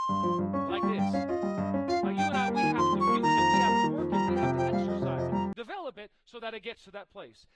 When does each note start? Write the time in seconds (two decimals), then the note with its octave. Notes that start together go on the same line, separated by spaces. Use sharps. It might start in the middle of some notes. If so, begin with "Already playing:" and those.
Already playing: C6
0.09 G2
0.23 F3
0.39 G2
0.53 C#4 C#6
0.69 F4
0.76 C#6
0.83 G3
0.98 G2 G5
1.13 C#4 F5
1.28 F4 D#5
1.43 G3
1.58 G2
1.74 C#4
1.88 F4 F5
2.03 G3
2.17 G2 G5
2.32 G3 G5
2.48 A#3
2.55 G#5
2.63 D#3
2.77 F2 C6
2.92 G3
3.00 C#6
3.07 A#3
3.23 D#3 A#5
3.38 F2
3.53 G3
3.68 A#3
3.83 D#3
3.98 F2
4.12 G3 A#5
4.28 F2
4.35 G5
4.43 C3
4.57 F2 G5
4.72 G3 F5
4.87 F2 D#5
5.02 C3 C#5
5.17 F2 D#5
5.32 G3 A#5